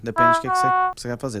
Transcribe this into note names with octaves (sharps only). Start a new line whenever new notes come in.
E4
F#4